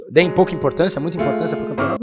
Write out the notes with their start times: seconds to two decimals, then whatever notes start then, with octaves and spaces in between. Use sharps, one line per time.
0.21 F#3 G#3
1.17 G#3 A3 F4
1.78 G#2 C4 E4 C#6 D6 F6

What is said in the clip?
deem pouca importância, muita importância pro campeonato,